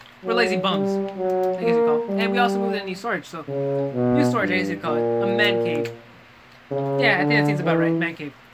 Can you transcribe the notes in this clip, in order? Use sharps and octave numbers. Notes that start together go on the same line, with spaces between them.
F#3
G3
F#3
A#3
G3
C#3
B2
G2
A#2
C#3
D3
E3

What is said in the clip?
we're lazy bums, I guess you call. It. And we also moved in new storage, so new storage, I guess you'd call it a man cave. Yeah, I think that seems about right. Man cave.